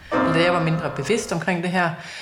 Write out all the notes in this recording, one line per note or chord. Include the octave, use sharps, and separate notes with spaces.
F#2 A#2 C4 D#4 D5